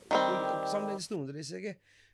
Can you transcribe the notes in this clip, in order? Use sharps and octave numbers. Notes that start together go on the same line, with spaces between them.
D#3 G3 C4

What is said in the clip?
कोही समटाइम यस्तो हुँदो रहेछ क्या?